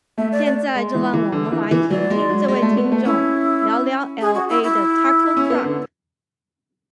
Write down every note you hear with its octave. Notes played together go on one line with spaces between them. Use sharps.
A3 E5
D5
D5
G#3
E3
E3
D3
E3
E3
F#3 D5
G#3
F#3
G#3
A3
B3
A3
C#4 E4
G#4
F#4
E4
E4
C#4
B3
D3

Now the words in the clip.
现在就让我们来听听这位听众 聊聊 L A 的 taco truck。